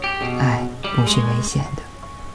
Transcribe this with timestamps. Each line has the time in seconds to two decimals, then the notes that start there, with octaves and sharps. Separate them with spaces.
0.04 G4
0.22 B2
0.84 G3
1.07 G#3